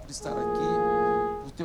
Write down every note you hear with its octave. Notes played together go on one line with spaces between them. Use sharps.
A2 F3 A#3 G#4